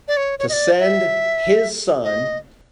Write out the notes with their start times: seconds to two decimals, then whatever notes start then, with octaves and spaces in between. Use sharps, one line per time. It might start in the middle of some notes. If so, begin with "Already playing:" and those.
0.08 D5
0.17 C#5
0.39 C#5
0.49 D#5
0.53 D5
0.80 E5
2.04 D#5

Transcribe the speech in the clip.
to send His Son